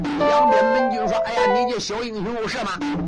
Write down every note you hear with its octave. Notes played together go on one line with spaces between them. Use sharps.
D5 A5
C5
G5
F#5
E5
B4 A5
F#5